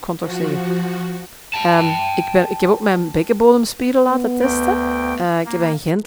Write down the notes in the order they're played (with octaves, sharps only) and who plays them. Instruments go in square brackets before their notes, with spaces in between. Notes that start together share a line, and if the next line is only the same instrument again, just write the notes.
[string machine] F3 F#4
[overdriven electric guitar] G5 A5
[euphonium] B3
[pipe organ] D2 G5
A#3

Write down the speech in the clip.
ik kon toch zeggen. Ehm, ik, ben, ik heb ook mijn bekkenbodemspieren laten testen. Eh, ik heb in Gent